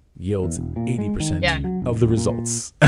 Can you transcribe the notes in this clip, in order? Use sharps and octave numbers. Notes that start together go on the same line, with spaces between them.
E2
E1
A#2
G#3
D#3
C#2
F#3
F1
D#1
A#2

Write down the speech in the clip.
yields 80% yeah. of the results.